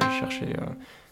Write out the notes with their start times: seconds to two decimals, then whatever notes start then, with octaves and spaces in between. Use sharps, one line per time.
0.01 C4